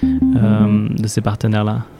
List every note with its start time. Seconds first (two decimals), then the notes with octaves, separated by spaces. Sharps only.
0.02 D#2 C4
0.22 C4
0.40 C#3 G#3
0.60 G#3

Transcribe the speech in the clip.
de ces partenaires-là.